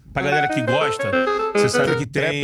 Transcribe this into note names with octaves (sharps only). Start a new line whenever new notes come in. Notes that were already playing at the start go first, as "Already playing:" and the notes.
F#3
F#5
D#4
C5
A4
C#5
C4
G#4
A4
G#3
B3
A#4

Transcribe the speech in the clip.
Pra galera que gosta, você sabe que Trap tem.